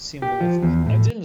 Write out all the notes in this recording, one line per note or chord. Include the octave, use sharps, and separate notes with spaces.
G4
F3
E2
A2